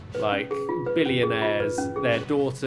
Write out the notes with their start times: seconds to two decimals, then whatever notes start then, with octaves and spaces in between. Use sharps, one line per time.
0.15 B4
0.32 C#4
0.51 G#4
0.69 F4
0.87 B4
1.06 C#4
1.23 G#4
1.42 F4
1.60 B4
1.78 C#4
1.96 G#4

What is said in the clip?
like billionaires. Their daughter.